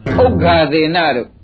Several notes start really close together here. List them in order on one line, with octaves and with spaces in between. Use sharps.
C3 G#2 F2